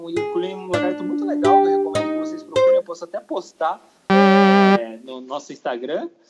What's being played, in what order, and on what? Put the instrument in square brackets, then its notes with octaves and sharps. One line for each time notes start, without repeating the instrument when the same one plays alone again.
[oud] G#4
D4
G4
D#4
C5
[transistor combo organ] G3